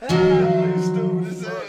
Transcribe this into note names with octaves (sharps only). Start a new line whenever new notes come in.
D#3 F3 F#3